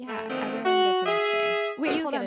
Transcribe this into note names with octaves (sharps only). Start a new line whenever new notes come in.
A3
D3 D#3 F3 A3 B3 C4
F#4
G#4 E5
A2 C#3 G#3 B3 F#4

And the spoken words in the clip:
Yeah, everyone gets a nickname. Wait, You hold on.